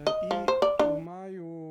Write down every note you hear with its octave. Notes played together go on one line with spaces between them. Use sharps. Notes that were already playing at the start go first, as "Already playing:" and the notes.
D#5
F3
C5
D5
D4